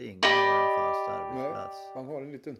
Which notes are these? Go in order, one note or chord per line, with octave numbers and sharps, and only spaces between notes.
G4 D5 D#5 B5